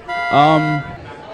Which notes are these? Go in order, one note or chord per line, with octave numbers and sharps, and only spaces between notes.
F5 B5